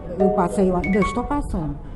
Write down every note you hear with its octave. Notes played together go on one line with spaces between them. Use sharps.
G#4 D#5 F#5
B4 D#5 F#5
B4 D#5 F#5 C#7
B6
C#6 C#7
B4 F#5